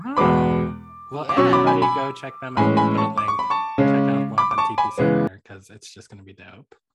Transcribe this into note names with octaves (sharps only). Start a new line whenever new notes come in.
E2 B2 G#3 B3 B5 D6
D6
B2 F#3 C#4 C#6 E6
B5 D6
G#5 B5
G#5 B5
A2 E3 G#3 C#4 G#5 B5
G#5 B5
A5 C#6
D6
C#6
B5
A5 C#6
C#3 G#3 C#4
B5 D6
D6
A5 C#6
G#5 B5
C#3 E3 G#3 B3